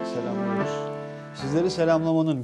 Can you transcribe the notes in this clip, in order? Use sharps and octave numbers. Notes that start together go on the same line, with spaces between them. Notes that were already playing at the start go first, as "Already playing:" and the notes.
Already playing: F3 A3 C4 E4
G3
D3 A3 E4 A4 D5
D2 D3 G3 B3